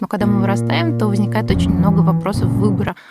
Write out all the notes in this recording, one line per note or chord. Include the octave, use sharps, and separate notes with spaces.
A#2
E2 G#2 F3 C#4
E3
G2 A#2 C#3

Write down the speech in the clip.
Но когда мы вырастаем, то возникает очень много вопросов выбора.